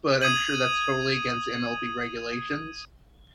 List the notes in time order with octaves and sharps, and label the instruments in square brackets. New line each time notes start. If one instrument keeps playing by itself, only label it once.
[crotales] D#6 G#6 D#7 F#7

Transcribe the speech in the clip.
but I'm sure that's totally against MLB regulations.